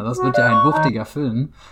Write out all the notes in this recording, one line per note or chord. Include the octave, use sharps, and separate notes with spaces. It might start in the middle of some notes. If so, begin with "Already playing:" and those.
F#4
D5 F5 F#6
C#6
D#3 D#4 A5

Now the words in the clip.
Das wird ja ein wuchtiger Film.